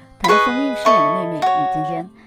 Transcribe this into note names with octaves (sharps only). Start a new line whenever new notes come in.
B5
G#4 B4 D#5 C#6
E4 A4 D#5 C#6
F#4 C#5